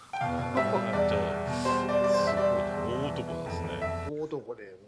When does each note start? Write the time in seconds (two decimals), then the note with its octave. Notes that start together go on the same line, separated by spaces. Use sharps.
0.13 G5
0.21 B2 F5
0.39 B2
0.57 G3 E5
0.74 G3
0.93 E2 D5
1.11 E2
1.29 E2
1.46 B2
1.65 G3 C5
1.83 G3
1.89 D5
2.01 G3 D5
2.13 C5
2.19 E2
2.27 E5
2.37 G3 D5
2.55 G3
2.74 E2
2.92 B2
3.10 E3
3.28 E3
3.46 F2
3.64 F2
3.82 F2 E5